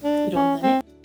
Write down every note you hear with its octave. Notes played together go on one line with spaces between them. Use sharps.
D4
C#4
C4